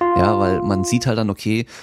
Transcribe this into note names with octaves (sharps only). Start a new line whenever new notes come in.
F4